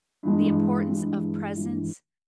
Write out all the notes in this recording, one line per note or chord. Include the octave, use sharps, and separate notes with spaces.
G2 E3 G#3
G2 E3 G#3
G2 E3 G#3